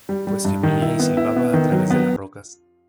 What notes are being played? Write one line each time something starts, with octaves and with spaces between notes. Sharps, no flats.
G3
G3
G2
D#3
E4
B3
E4
B3
D#3
F#3
B3